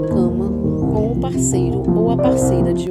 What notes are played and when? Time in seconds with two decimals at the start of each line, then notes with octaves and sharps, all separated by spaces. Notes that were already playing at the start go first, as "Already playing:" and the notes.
Already playing: D#3 C5
0.10 D#2
0.27 D#2
0.46 G3
0.64 D#3
0.82 C2
0.99 C2
1.16 F3
1.34 C3
1.52 C2
1.70 C2
1.88 F3
2.06 C3
2.19 D5
2.24 C2 C5
2.41 C2
2.60 F3